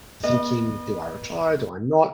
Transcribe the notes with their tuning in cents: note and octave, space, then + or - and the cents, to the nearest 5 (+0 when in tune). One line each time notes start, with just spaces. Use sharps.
B3 -30 D#5 -40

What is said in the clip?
thinking, do I retire? Do I not?